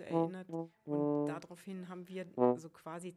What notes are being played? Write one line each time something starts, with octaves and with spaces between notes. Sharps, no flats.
E3
E3
D3
B2